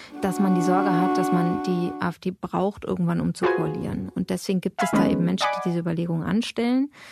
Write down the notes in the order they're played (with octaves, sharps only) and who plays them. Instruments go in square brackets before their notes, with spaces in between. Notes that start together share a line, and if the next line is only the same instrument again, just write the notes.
[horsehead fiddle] D4 F#4
[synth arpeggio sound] F4 F#4 G#4 B4 C5 G#5
E5 F5 G#5 B5
D#3 G#3 B3 C#4 B4
D5 D#5 F#5 G#5 B5 D6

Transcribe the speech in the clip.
dass man die Sorge hat, dass man die AfD braucht irgendwann, um zu koalieren. Und deswegen gibt es da eben Menschen, die diese Überlegungen anstellen.